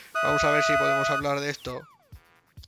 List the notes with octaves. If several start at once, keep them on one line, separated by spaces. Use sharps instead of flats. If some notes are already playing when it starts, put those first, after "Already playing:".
E5 D#6 F#6